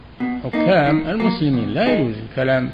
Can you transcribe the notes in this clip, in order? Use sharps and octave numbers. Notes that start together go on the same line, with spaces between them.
B2
A#3 D#4
D#3
F#3 A#3
E2
D#3 G#3 D#4 G#4